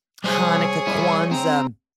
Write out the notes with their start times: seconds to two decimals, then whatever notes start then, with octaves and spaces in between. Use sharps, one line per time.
0.24 G3 G#4 C5 C#5
0.87 G3 E4
1.31 C4 A#5